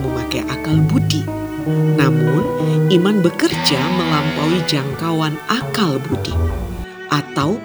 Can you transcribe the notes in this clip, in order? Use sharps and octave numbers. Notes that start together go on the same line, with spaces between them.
D#4
C#7
G#1
D#4
D#3
B4
D#3
E2
C#3
G2
E2
A#1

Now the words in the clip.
memakai akal budi, namun iman bekerja melampaui jangkauan akal budi atau